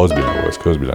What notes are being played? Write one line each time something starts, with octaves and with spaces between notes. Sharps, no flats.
D#5
F#4
C#5
E4